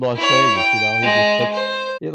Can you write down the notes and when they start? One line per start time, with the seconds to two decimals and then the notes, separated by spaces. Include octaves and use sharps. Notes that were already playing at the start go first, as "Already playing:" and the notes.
0.16 E4 C#5
0.57 G5
1.02 G#3
1.53 C5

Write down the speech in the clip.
Las Vegas. You know, he just took it